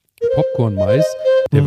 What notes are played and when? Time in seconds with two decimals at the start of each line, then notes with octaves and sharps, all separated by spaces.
0.21 A#4
0.30 C5
0.77 D#5
0.87 C5
0.98 D#5
1.25 C5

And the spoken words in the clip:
Popcorn-Mais, der Mhm.